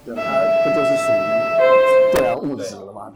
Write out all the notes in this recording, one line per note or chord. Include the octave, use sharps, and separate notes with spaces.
E5
C5